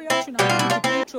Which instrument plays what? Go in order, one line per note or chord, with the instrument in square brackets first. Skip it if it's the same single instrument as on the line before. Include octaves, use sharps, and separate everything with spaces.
[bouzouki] C4 E4
B2 G3 G4
F4
E4
D4 F4
C4 E4